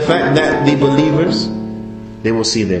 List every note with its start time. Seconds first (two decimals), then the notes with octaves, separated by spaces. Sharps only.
0.07 C#3 G#3 C#4 F#4 A4
0.21 D#4 F#4
0.37 E4 G#4
0.51 F#4 A4
0.67 C#3 G#3 C4 G#4 C5
0.82 A4 C#5
0.97 G#4 C5
1.13 E4
1.27 A2 F#3 A3 E4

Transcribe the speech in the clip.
fact that the believers, they will see their